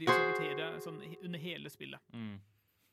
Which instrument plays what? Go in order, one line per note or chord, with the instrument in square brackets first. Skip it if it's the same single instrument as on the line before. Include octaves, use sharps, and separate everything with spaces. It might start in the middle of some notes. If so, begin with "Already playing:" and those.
[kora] F#4 G#4 C5